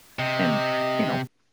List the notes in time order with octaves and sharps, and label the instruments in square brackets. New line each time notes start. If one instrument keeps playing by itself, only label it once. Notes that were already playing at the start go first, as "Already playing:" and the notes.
[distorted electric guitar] C3 [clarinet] D#5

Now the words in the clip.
and you know